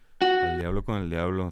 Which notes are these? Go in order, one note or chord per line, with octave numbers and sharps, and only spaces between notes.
F#4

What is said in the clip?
Al diablo con el diablo.